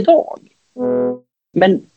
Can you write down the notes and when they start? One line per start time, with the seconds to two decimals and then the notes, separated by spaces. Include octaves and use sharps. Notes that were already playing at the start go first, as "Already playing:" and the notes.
0.78 B2 G#3 B3